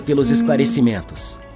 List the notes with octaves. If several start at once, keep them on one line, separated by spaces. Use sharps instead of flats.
A#3